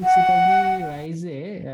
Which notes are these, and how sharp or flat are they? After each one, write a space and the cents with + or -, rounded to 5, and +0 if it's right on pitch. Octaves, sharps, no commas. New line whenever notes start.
F#5 +10